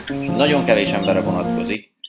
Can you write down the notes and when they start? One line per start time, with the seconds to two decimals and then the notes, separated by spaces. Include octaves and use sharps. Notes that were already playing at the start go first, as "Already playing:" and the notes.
0.10 C#3
0.28 F3
0.47 F3
0.68 C#4
0.86 F3
1.06 G#2
1.25 F3
1.45 A#3